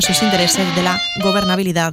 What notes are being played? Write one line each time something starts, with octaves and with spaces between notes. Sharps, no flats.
D5 F#5
E4 F#5
C4 C#4
F5
D#5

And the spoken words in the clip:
sus intereses de la gobernabilidad